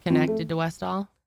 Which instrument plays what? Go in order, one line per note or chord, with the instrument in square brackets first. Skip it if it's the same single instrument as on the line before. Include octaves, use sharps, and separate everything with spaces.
[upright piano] F3 C4
A3